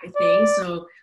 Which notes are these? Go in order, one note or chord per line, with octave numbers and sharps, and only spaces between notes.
D5